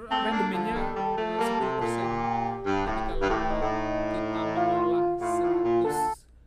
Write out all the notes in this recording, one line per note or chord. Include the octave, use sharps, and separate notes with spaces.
A3 C4 A4
A#3 D4
D3 F3
D#3 G3
D#3 G3
F3 A3
G3 A#3
C3
A#2
G4
G2
A2
G2
A2 G4
D#4
A2
D#4
F4
A2 F4
A2
A#2
A#2 D3 A4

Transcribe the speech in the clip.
rendemennya eh, 10%. Jadi kalau kita mengolah 100